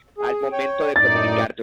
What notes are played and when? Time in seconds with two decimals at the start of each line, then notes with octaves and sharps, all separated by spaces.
0.18 G#4
0.52 C#5 G5
0.96 F#2 A2 D#4 D5 A6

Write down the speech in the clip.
al momento de comunicarte.